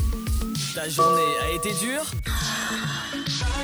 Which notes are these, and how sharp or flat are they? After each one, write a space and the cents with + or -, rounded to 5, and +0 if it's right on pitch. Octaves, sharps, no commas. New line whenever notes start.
B4 -40 E5 +0 D6 -35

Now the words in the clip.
Ta journée a été dure?